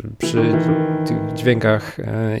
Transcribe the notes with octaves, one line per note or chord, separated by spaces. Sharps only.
E3
D#3
E3
D#3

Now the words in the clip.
przy tych dźwiękach